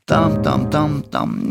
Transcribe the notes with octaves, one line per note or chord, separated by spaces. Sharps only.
D#1 G#2 D#4 C#5